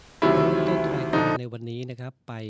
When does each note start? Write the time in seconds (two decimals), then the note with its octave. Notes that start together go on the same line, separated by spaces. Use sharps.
0.22 D2 C3 D#3 F#3 E4
0.68 E4
1.13 D3 F3 D#4